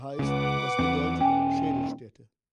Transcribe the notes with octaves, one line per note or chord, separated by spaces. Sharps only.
C#2 C#3 B4 F#5 D6
E2 C4
E1 C#4 G5 G#5